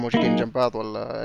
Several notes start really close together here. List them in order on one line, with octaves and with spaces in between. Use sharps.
A#3 E4 D#4 F#3 G#4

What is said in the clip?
موجودين جنب بعض ولا